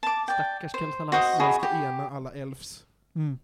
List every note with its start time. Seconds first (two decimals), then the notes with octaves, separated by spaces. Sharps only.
0.03 A5 D6
0.28 D5 G5
0.74 C5
1.12 F#4 C5 D#5 D#6
1.40 F#4 G#4 D#5 B5
1.63 G4